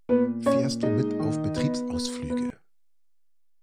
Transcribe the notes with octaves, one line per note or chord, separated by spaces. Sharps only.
A#2 B3 B4
A#2 C#4 C#5
G#3 D#4 D#5
D#3
B3
B3
B3